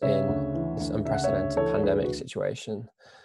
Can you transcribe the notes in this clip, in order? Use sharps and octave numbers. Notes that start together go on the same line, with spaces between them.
C#3 C#5 E5
D2
E3
D2
C#3 E5
F#5
C#5 E5
D2
E3 A4 C#5
C#5
D2 G#4 B4
F#4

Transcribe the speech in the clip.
in this unprecedented pandemic situation.